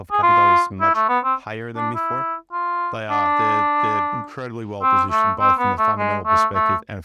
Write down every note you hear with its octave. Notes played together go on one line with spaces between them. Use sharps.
G#4
F4
E4
A3
B3
C4
D4
E4
F4
D4
C4
A3
C4
B3
A3
G#3
A3
A3